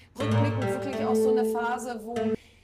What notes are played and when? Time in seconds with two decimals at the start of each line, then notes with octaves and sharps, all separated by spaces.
0.20 A2
0.31 A#2
0.62 G3
0.93 A3
2.16 A3